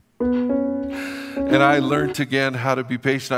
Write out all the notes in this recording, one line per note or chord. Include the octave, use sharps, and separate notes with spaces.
B3
C#4
C#4
D#4
F#4